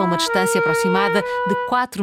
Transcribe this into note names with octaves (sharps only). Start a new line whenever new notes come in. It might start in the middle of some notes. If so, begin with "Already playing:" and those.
Already playing: E4
A#4
B4